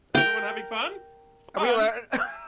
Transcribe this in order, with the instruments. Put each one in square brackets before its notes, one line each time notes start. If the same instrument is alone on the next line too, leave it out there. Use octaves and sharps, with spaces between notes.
[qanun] A#4 G5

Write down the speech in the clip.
Everyone having fun? Are we, lear-